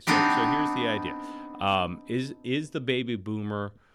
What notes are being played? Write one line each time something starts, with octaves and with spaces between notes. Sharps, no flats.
B3 C4 D4 D#4 G4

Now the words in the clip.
So, so here's the idea: um, is is the baby boomer